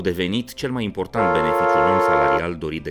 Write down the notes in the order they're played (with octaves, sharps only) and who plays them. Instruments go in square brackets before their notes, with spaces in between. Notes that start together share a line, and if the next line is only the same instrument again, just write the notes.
[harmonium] F4 A4 A#4 C#5 F5